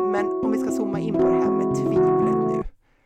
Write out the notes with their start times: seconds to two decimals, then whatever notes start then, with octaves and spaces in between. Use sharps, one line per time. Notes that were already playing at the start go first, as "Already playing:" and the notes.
Already playing: F#4
0.18 E4
0.43 C4
0.69 E4
0.94 E3
1.14 E4
1.19 C4 F#4
1.45 G#3
1.71 C#3
1.86 E4
1.96 E3 F#4
2.22 A3